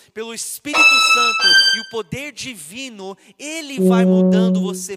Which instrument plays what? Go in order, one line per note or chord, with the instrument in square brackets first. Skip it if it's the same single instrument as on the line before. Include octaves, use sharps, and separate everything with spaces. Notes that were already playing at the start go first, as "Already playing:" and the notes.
[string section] E6
G6
[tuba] F#3